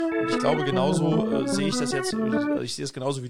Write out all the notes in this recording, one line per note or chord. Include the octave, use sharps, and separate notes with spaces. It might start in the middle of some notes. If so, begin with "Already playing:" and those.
Already playing: E4
A4
B3
F#4
F#3
E3
A3
C#4
G3
B3
F#4
A3
D4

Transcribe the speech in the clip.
Und ich glaube, genauso äh, sehe ich das jetzt, äh, ich sehe es genauso wie